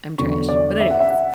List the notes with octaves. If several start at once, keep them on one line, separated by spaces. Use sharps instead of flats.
E2 D3 F#3 C#6
D5
E5
F#5
E5
F#5